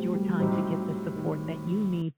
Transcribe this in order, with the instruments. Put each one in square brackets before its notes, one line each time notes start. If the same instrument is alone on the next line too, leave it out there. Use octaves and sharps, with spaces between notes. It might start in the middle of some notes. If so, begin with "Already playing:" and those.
Already playing: [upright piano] F#3 G3 A3 C4
G3
[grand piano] A2 G3 C4 D#4 G4 [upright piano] F#3
[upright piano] D#3